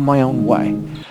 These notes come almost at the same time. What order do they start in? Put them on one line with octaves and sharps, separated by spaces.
D#3 G#3 D#4 C3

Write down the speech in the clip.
my own way.